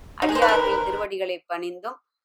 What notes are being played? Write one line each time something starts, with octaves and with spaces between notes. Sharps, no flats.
D#4
G#4
C5
B4
A#4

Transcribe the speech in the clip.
அடியார்களின் திருவடிகளை பணிந்தும்